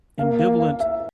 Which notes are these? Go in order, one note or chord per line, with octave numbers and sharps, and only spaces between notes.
A#3 F5
F5
F5
E5